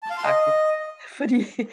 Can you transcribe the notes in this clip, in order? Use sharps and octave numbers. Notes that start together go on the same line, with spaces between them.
A5
F5
C6
D#5